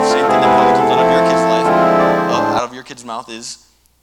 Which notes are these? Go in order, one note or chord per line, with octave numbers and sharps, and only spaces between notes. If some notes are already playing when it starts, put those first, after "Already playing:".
Already playing: D3 A3 C4
F4
A4
C3 G#3 B3 E4 G#4
B4
B4
A4
F3 A3 C4 E4
D3 F3 G#3 C4 E4 F4
E5
D5
C5
A2 G#3 D4 C5